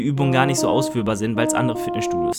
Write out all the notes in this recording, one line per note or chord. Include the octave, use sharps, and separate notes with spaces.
F3
D#4
D#4
F4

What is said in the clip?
Übungen gar nicht so ausführbar sind, weil es andere Fitnessstudios